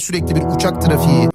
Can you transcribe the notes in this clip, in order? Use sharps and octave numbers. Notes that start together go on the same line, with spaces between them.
E2 B2
E2 E3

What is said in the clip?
sürekli bir uçak trafiği